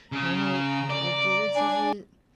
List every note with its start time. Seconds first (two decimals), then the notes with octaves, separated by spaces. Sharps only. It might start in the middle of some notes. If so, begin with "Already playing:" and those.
0.12 C#3 A#5
0.90 D5
1.54 D4 G#5